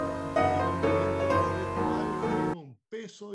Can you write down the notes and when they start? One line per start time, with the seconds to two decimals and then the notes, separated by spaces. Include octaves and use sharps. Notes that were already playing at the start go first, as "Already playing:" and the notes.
Already playing: F#1 F#2 E3 C5 D#5
0.36 F#1 F#2 E3 D#5 F#5
0.59 C5
0.83 F#1 F#2 E3 A4 C#5
1.20 C#5
1.30 F#1 F#2 E3 C5
1.76 D#2 D#3 F#3
2.22 D#2 D#3 F#3 A4